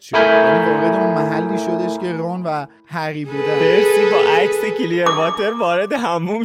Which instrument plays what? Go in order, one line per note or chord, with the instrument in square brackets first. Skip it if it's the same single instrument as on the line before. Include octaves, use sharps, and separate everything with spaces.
[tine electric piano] A3 E4 A#4 G#5 B5 G6
[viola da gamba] G#4 A4 B4
[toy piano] D6